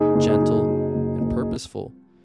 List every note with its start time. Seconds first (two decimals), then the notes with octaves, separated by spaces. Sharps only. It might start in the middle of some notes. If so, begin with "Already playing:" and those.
Already playing: F#1 D#4 G#4
0.15 F#1
0.28 D#4 G#4
0.41 F#3
0.69 F#3
0.94 F#1
1.21 F#1